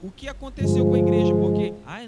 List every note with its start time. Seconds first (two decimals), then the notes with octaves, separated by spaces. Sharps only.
0.22 G1
0.60 G2 D3 F3 G3 G#3